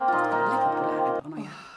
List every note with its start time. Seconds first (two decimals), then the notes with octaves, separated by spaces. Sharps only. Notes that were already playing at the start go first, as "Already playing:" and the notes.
Already playing: A#3 C4
0.08 A#2 D#4 F4
0.32 A#3 D#4
0.52 C4
0.72 D#3
0.92 C4